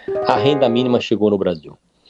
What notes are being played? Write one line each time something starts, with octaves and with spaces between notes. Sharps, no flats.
G4
D#5
F#5
C5
G#4